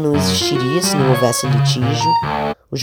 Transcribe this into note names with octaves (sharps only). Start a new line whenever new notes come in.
F#2
F4
F#4
G3
C#2
C#5
C#3
A#2
A#5
D2